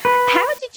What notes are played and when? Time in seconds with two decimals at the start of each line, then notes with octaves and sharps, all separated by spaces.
0.05 B4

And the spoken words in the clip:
How did